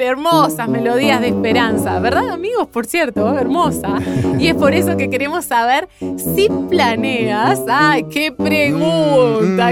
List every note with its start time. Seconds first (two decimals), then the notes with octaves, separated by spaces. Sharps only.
0.31 D#3
0.67 C3
1.02 A2
1.26 G2
1.50 F#2
1.69 G2
1.74 F#2
3.16 G2
3.40 F#2
3.64 E2
3.87 F#2
4.06 F#2
4.23 F#2
4.41 E2
4.50 F#2
4.59 G2
6.01 F#2
6.25 E2
6.48 F#2
6.72 G2
6.96 A2
7.20 B2
7.44 C3
7.79 D#3
8.39 G2